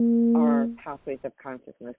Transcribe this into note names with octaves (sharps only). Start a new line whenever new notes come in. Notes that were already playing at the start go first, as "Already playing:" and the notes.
Already playing: A#3